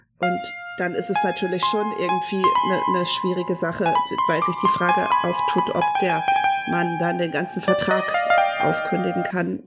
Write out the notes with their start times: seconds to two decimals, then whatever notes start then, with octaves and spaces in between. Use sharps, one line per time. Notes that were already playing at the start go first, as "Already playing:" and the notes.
0.23 F5
1.16 G#5
1.63 C6
2.09 G#5
2.44 C6
2.55 B5
3.86 G#5
3.95 B5
4.18 C6
4.42 D6
4.65 C6
4.89 G#5
5.12 B5
5.58 B5
5.82 G#5
5.95 G5
6.09 G#5
6.28 G5
6.36 G#5
6.44 G5
7.68 D5
7.91 D#5
8.14 F5
8.30 F5
8.38 G5
8.60 G5